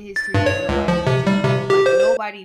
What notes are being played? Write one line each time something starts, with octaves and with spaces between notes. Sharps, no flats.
A6
G2
C#5
C#2
F3
C3
G3
C3
G4
C5
C5